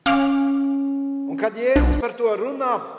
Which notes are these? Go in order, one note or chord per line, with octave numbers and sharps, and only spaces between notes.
C#4 F5 D6 F6
B1 D4